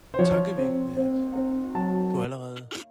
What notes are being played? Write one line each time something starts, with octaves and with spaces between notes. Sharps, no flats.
C5
F3 C#5
C4
C4
C4
F#3 A5